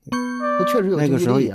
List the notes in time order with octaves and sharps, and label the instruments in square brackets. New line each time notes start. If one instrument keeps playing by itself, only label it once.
[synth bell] B3 C#6 G6
[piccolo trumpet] D5